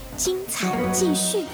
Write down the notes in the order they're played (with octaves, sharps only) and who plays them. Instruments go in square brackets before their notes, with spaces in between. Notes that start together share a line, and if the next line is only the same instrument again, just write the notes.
[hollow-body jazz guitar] F#3
F#4
A#3
B3
F#3